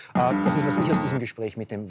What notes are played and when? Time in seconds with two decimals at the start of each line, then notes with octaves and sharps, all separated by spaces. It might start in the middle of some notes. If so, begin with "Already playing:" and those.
0.15 F2
0.30 G2
0.46 F2
0.62 G2
0.77 F2 G#2
0.93 F2 G#2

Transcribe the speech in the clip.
Äh, das ist, was ich aus diesem Gespräch mitnehme.